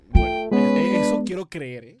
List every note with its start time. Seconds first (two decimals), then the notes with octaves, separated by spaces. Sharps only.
0.15 A3 F4 G5
0.52 G#3 B3 C#4 B4
0.92 D4